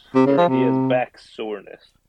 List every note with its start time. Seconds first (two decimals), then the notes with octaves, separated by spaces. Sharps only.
0.15 C3
0.26 C#3
0.37 F3
0.49 C3